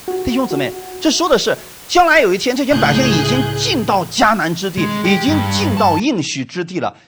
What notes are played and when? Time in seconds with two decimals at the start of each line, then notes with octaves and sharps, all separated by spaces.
0.08 F#4
0.51 F#4
2.69 C#2 A2 G#4 F#6 G6
4.78 G#3
5.05 G4
5.28 G2
5.77 A5